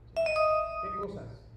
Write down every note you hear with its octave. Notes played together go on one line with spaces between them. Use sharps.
E5
D#5
D#6